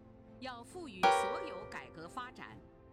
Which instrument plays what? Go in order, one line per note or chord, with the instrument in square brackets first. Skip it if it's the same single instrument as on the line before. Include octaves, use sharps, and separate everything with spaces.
[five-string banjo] G4 A#4 B4 C#5